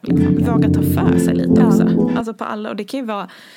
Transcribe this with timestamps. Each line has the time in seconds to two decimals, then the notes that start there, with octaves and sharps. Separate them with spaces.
0.07 F#1 F2 D3
0.54 F#1 F2 D3
1.02 A1 A2 F3 A3 C4
1.48 A1 A2 F3 A3 C4
1.97 D#3 G#3 B3